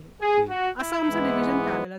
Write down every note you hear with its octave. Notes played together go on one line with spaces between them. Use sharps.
G#4
F#4
E4
G#2 E3 G#3 B3